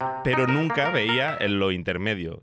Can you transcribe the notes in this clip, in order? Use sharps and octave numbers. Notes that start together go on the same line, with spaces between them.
C3
D#4
A#4
A#3
A#4
A#4
E5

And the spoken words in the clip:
Pero nunca veía en lo intermedio.